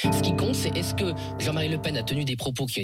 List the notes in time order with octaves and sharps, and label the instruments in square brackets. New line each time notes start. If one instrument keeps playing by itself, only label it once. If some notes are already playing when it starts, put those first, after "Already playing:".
[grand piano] C2 G2 D3 A5 D#7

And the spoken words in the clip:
Ce qui compte, c'est est-ce que Jean-Marie Le Pen a tenu des propos qui ont